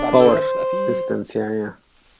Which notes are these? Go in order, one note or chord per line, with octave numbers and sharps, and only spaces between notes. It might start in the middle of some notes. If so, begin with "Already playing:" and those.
Already playing: D4
A4
C5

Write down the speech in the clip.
بعد كده بتبقى في distance يعني.